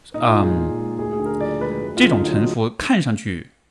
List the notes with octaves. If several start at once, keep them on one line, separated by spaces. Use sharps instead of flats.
A#2 D#4
F4
G#3
G#4
A#2
G#3
D2 G#4
G#4
D3
A#4
F3 D5
G#3 B4
D2
F4
D3
D#4
F#3 F4
D#4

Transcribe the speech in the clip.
嗯，这种臣服看上去